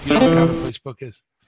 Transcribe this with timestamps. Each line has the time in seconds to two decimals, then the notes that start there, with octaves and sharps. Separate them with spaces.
0.11 D3
0.16 A3
0.21 C4
0.26 E3